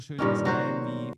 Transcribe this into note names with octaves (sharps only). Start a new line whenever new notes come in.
G2 A#2 D#3 C#4
F#3 F#4 C5